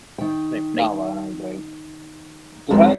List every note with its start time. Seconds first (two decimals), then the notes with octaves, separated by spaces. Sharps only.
0.18 D#3 G5
2.71 F2 D#3 G#3 F#4 A#4 A5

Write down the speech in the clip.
No hay break. No, para no hay break. ¿Tú sabes